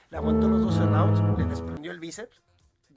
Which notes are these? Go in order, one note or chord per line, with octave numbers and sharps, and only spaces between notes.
D#2 A3
G#2 E3
E2 E3